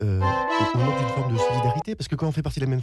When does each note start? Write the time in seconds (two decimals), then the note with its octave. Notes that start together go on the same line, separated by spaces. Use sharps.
0.20 C4 B4 C5 D5 A5 C6
0.48 E4 E5
0.78 C4 B4 C5 D5 F5 B5
1.35 B3 G#4 B4 D5 G#5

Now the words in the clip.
Au, nom d'une forme de solidarité, parce que quand on fait partie de la même